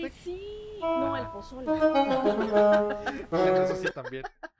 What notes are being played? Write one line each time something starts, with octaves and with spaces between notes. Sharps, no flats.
E4
D#4
D#4
C#4
C4
G#3
A3
G#3
E3
F#3